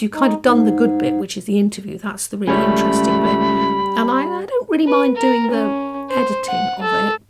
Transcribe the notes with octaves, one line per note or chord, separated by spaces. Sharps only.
D#4
G#2
C#2 G3 A3 C#4 G#4 B5
B4
A#4
C#4
C5
F#5
A4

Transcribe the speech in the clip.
you've kind of done the good bit, which is the interview. That's the really interesting bit. And I, I don't really mind doing the editing of it,